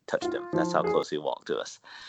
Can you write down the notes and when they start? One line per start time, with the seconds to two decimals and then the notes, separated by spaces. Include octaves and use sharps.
0.22 F4
0.53 F3
0.84 G#4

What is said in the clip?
touched him. That's how close he walked to us,